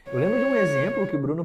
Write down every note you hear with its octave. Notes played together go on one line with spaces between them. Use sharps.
C#5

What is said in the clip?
Eu lembro de um exemplo que o Bruno